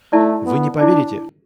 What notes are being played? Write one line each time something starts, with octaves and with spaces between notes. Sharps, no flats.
A3 E4 D5 A5
B3
D4 E4 D5 A5